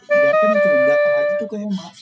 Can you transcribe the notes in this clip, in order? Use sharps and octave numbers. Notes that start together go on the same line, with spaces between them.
D5
D#5
D5